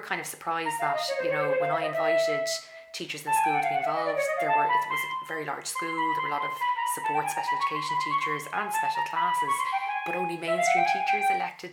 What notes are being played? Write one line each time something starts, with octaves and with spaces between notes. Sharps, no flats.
A#5
F5
D#5
C#5
C5
C#5
C5
C5
F5
E5
D#5
E5
A5
G#5
G5
F#5
F5
F#5
E5
D#5
D5
C#5
D#5
F5
A5
B5
C6
C6
C6
B5
B5
C6
C6
B5
A#5
B5
A5
G5
G#5
A#5
B5
C#6
C6
B5
C6
C#6
C6
G#5
A5
A#5
B5
B5
B5
C#6
C6
G5
G#5
E5
F5
F#5
G5
G#5
G5